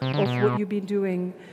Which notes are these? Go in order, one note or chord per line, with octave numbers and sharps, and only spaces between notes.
C3
D3
B2